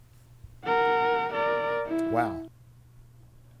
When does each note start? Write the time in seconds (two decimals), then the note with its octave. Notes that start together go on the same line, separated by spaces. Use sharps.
0.65 A#4 F#5
1.33 A#4 D5
1.86 E4